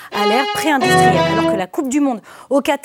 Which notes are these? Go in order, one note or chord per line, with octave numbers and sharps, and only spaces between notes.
G#4
F#2 C#3 E3 B3 F#4
E4